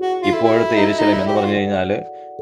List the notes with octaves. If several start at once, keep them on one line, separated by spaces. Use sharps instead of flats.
F#4
F4
E4
E4
D#4
E4
D#4
E4
G4
F#4
F4